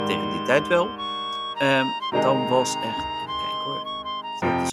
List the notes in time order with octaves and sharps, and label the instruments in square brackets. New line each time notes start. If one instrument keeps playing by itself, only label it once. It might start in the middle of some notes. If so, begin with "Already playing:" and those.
Already playing: [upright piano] G#2 D#3 G3 [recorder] C6
[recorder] C#6
A#5
C6
[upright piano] C3 D#3 G#3 D#4 [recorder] A#5
[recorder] C6
C#6
C6
A#5
[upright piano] F2 C3 F3 [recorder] G5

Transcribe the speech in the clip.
we tegen die tijd wel. Ehm, dan was er, even kijken hoor, dat is